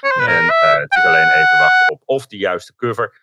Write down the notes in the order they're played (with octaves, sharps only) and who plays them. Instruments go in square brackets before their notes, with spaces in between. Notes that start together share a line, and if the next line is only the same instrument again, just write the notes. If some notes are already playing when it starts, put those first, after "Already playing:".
[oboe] C#5
C5
B4
A#4
E5
G5
F#5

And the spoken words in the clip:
Ja. En uh, het is alleen even wachten op of de juiste cover.